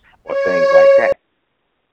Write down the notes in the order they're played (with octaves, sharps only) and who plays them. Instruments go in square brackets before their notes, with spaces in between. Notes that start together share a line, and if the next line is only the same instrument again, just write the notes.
[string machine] C#5